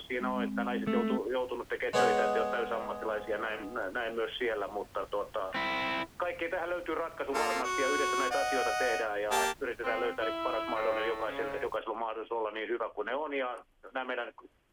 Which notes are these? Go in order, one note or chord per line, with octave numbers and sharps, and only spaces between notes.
G#3 C4
A3
G#3 B3 G#4 C#5 D#5 F#5
C4 E4
A#3 F4 A4
F#4
D#5 F#5
A#3 G4 A5
C4
E4
A2
C#3